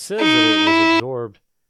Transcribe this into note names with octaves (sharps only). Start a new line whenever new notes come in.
D#4
E4